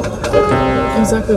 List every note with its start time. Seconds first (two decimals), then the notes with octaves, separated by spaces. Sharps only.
0.33 G#4
0.51 C3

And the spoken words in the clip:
Okay. exactly.